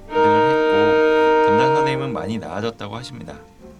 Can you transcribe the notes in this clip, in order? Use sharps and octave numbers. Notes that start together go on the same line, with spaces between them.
D#4 A#4